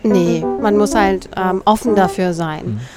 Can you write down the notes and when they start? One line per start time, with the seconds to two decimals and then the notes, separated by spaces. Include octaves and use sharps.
0.10 B3
0.26 A#3
0.42 B3 G4
0.58 C#4
0.70 D#4
0.75 C#4
0.91 E4
1.39 G3
1.87 G#3 D#4
2.04 G4